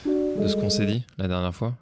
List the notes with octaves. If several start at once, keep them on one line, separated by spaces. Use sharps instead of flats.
D4 F#4 D5
G3 G#3 G#4 A4 D#5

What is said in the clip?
de ce qu'on s'est dit la dernière fois.